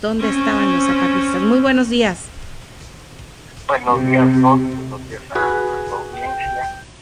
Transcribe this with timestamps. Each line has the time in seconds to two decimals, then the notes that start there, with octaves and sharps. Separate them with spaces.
0.19 C4 C#4
3.88 C3
5.35 F#4 G#4 B4
6.14 G5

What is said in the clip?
¿Dónde estaban los zapatistas? Muy buenos días. Buenos días, Lot. Buenos días a, a tu audiencia.